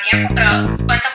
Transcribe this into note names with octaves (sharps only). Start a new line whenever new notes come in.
G#2
B1
G#2
A1
A1